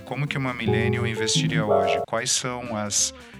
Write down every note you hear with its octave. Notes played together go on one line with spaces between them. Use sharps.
F#2 A#2 G#3 F#4 G#4
A4
D#3 E3 C4
G#4 A#4 C#5 D5 E5 F5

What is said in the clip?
Como que uma millennial investiria hoje? Quais são as